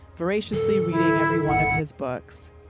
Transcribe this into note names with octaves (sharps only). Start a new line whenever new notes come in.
D3 F#3 A4
E4
G#1 C#2 D3 F#5